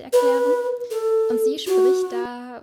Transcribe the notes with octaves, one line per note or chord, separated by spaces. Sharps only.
B4
A4
F#4